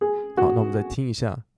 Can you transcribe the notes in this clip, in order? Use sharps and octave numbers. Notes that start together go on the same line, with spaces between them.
G#4
F#4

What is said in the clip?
好，那我们再听一下。